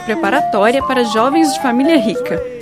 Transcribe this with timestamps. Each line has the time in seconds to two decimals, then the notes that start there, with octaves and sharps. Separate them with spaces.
0.15 E4
0.35 F5
0.80 C6
0.94 G#5
1.11 C#6
1.32 G5
1.61 G#5
1.84 E5
2.15 B4
2.30 B4